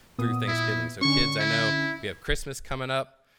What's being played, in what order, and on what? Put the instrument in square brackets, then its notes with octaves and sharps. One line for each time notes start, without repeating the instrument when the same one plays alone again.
[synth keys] A#2 B3 D#6
[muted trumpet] E4
[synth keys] D3 C#4 [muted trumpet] C#6
[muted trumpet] E4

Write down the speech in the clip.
through thanksgiving. So kids, I know we have Christmas coming up,